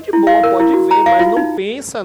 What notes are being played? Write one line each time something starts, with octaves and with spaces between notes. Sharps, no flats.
E4
F5
A#4
E4
F#4
A#5
F5
F4
D#4